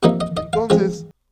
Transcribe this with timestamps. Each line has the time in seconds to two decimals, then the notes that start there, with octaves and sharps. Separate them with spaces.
0.03 C3 F3 A#3 D#4 D#5
0.21 D#5
0.37 D#5
0.53 F5
0.70 F3 G#3 C4